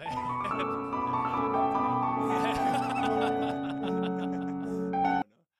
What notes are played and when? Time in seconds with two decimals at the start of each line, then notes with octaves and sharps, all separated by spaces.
0.06 B2 A5
0.16 B5
0.29 C#6
0.41 D6
0.51 A3 C#4 C#6 E6
0.92 B2 B5 D6
1.13 A5 C#6
1.25 E6
1.33 A3 C#4 B5 D6
1.54 E5 G5
1.74 B2 B5 D6
2.03 A5 C#6
2.16 A3 C#4
2.30 F#5 A5
2.57 B2 E5 G5
2.98 C#4 F#5
3.02 A3
3.07 E5
3.17 D5 F#5
3.39 C#3
3.81 F#3 A3
4.21 C#3
4.64 F#3 A3
4.93 G5
5.04 C#3 F#5 A5